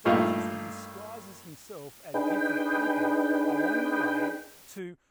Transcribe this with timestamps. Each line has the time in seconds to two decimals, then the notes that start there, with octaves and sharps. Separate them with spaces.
0.05 G2 A#2 A3 D#4 F5
2.14 D4 D#4 G#4 B4 G5